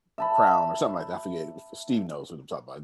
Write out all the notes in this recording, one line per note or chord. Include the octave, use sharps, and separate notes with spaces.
E5 A5 B5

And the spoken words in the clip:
crown or something like that. I forget. Steve knows what I'm talking about.